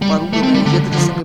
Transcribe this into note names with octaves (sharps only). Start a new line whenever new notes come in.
G3
A3
C4
G3
D3
D3
F3